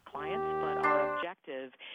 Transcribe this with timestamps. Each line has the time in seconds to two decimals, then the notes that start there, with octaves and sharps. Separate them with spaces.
0.15 D#2 G4
0.83 D4 C5